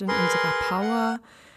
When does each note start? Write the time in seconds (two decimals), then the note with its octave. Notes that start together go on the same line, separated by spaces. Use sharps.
0.08 G#4 A#4 B4 C6
0.81 F#5